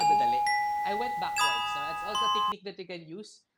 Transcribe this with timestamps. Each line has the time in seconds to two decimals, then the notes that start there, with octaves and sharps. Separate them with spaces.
0.01 G#5
0.47 B6
1.37 B5 D#6 G#6 E7
2.15 C6